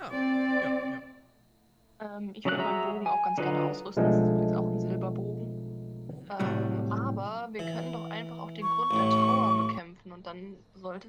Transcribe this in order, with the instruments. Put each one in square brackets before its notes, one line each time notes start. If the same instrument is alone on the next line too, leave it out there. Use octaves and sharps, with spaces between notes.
[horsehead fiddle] C4 D5
[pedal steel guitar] C#3 F#3 D5 F#6
F#3 F#4 G#4 E5 A#5
G#5
D3 F#3 D#4 F4 B4
[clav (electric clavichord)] B1 F3 G#3 A3 D4 A4
[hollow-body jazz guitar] C2 A2 F#3 G3
[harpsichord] E3
[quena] C#6
[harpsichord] A1 A2